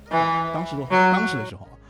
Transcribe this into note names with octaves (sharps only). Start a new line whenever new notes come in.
E3
F#3